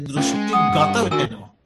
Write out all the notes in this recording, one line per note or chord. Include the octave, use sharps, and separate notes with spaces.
A3 C#4 F4 B4
G#3
F#5 D#6
G2 G3
D#3 D4 F#4 A#4 G#5 E6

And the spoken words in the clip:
දෘෂ්ටි ගත වෙනවා.